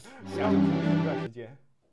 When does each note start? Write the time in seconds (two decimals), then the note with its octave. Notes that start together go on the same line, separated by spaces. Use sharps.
0.19 G2 G3 C#4
0.49 E3 D4
0.92 G4